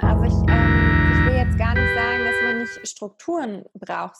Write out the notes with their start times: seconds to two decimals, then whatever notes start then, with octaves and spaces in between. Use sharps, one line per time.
0.03 A#1 E2 G#2
0.48 D2 E3 A#5
1.76 G4 B4